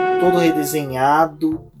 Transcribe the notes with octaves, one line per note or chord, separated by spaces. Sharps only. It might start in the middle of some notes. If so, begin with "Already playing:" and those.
Already playing: F#4